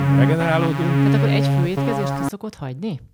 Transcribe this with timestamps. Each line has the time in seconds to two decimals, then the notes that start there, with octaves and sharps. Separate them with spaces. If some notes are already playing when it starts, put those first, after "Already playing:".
Already playing: C#3
0.39 C#3
1.77 C#3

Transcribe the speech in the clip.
uh-huh. regenerálódunk. Tehát akkor egy főétkezést ki szokott hagyni?